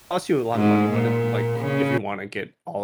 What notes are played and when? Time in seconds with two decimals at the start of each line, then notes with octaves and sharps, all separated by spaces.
0.55 G#2
0.90 A#2
1.59 C#3